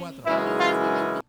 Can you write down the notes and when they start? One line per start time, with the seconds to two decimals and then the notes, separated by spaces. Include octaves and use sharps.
0.24 F#2 C#3 E3 G#3 E4
0.58 F4